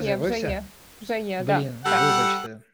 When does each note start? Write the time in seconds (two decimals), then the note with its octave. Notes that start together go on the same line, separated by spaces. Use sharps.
1.85 G3 A4 F#5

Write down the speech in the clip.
є вже є. Вже є, Блін, да, вибачте.